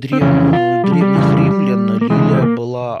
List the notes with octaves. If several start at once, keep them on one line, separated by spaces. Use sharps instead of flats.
C4
F2 C#3 E3 C#4
F4
G3
F3
G3
F2 C#3 E3
A#3
C#2 C3 E3 G#3
C4
A#3